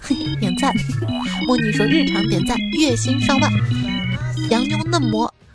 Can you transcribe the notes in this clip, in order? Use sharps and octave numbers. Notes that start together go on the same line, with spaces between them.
D#4
C#3
B3
F#3
C#3
A2
B3
F#3
D#4
D#3
C#4
F#3
E4
C#3
B3
G#3
E4
A2
B3
G#3
A2
B2
B3
F#3
B2
B2
D#4
G#3
B2
B2
D#4